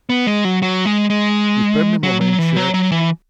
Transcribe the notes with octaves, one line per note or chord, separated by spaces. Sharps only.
B3
G#3
F#3
F#3
G#3
G#3
F#3
F#3
E3
F#3
F#3
E3